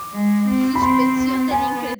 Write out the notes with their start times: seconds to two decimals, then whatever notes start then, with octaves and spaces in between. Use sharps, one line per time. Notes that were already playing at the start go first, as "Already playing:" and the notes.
Already playing: D6
0.13 G#3
0.48 C4
0.75 B5
0.82 C4 C6
1.51 B3 G#5